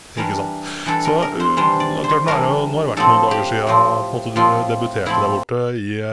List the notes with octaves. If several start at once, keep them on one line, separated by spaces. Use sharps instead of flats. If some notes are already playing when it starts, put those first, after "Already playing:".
E3 G3 D4 A#4
E3 G3 D4 A4
A#4
A#4
C5
E3 G3 D4 C5
D5
C5
E3 G3 D4 A#4
A2 F3 C4 A4
G4
A2 F3 C4
A2 F3 C4 F4
A2 F3 C4 E4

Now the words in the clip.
ikke sant. Så uh, klart, nå, er det nå har det vært noen dager siden måte, du debuterte der borte i,